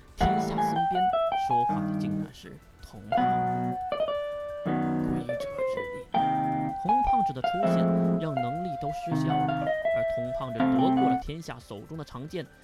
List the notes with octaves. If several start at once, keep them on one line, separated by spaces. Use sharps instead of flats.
A2 E3 G3 A#3 F#5
G#5
G5
F#5
E5
G5
G#5
G2 D#3
F5
B2 F#3 B3 F#5
D5
D#5
D5
F#2 D#3 F#3 B3
D5
C#5
C5
B4
C3 D#3 G3 A#3 G5
G#5
G5
F5
A2 F3 G#3 C4 E5
F5
C3 D#3
F#5
F5
D5
D#5
E5
C3 F3 A3 C4 F5
G5
F#5